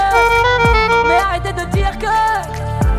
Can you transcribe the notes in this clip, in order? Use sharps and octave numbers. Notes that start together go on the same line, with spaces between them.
A#4
A#4
B4
A#4
A4
A#4
A#4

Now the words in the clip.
Mais arrêtez de dire que.